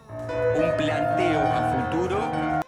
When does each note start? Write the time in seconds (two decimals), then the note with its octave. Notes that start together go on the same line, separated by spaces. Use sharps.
0.09 A#1
0.28 A#1 B4
0.49 A#1
0.59 D#5
0.70 A#1
0.90 A#1 F5
1.10 D#3
1.20 F#5
1.31 A#1 G5
1.46 F#5
1.51 D#2
1.71 F1
1.91 F1
2.12 D#2 G5
2.32 D#3 F#5
2.42 F5